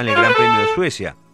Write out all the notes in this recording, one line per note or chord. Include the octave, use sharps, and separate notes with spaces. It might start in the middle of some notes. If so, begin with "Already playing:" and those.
C#5
F4
C5
B4
A4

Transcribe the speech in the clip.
en el Gran Premio de Suecia,